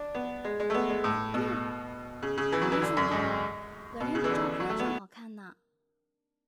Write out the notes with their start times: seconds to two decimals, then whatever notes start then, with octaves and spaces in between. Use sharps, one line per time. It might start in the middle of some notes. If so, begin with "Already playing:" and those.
Already playing: D4
0.15 B3
0.44 G#3
0.60 G#3
0.70 A3
0.74 B3
0.89 G#3
1.04 A2
1.34 B2
2.23 C#3
2.38 C#3
2.52 E3
2.62 F#3
2.72 E3
2.82 D3
2.97 F#2
3.11 G#2
4.00 B2
4.15 C#3
4.24 E3
4.30 D3
4.60 F#3
4.69 A3
4.79 B3